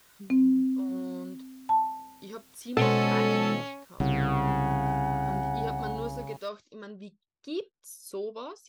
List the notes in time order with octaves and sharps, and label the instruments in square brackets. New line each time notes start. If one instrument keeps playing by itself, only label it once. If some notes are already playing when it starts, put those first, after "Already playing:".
[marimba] C4
A5
[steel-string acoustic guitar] B2 C5 [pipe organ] G#3 [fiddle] C#4 [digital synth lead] A4
[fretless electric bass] C2 [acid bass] C#3 [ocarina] F#5